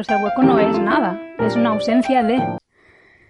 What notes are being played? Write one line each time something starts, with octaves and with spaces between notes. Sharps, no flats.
G5
F5
F2 E3 G3 A#3 C#4 G4
A4
F4
E4
A#2 G3 D4 A#4
D5
D5
E5
G5
F5
A2 F3 A#3 D4 G5